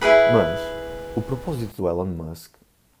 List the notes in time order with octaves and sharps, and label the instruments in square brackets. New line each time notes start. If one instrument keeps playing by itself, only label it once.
[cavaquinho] E4 F4 G#4 B4